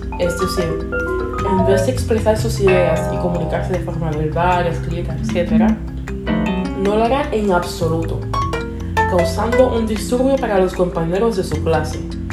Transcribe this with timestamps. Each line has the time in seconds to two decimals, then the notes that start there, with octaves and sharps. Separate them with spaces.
0.12 A5
0.25 B4
0.39 D6
0.57 D#5
0.70 G4
0.92 B4
1.07 F#4
1.20 A#4
1.33 D#6
1.47 A#5
1.59 E5
1.71 C#5
2.67 F2 D#4 A5
4.98 G#3
5.18 D2 D#3
5.48 A#1 A3
6.27 D3 F3 A3 D#4 B4
6.46 E2 F#3 D#5 A5
6.64 C#4
8.34 C#6
8.53 A#4
8.97 A4
9.19 E5
9.52 B4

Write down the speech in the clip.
Es decir, en vez de expresar sus ideas y comunicarse de forma verbal, escrita, etc., no lo hará en absoluto, causando un disturbio para los compañeros de su clase,